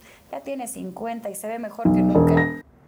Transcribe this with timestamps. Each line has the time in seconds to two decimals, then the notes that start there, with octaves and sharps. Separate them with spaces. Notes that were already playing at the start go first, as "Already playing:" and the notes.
1.85 B1
2.15 E1
2.37 A#6